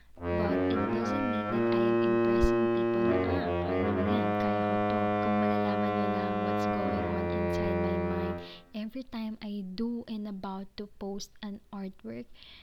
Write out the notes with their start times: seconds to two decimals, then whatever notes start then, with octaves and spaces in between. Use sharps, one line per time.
0.18 F2
0.44 F#2
0.71 G#2
0.84 A#2
0.98 G#2
1.48 A#2
3.03 F#2
3.22 F2
3.41 F2
3.61 F#2
3.79 G#2
3.91 F#2
4.01 G#2
6.82 F#2
6.89 F2